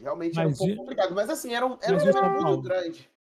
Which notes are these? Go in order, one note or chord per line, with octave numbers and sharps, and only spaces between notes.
G4
D5
C#5
G4